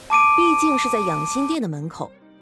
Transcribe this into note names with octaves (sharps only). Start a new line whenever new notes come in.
A5 D6 D7 D#7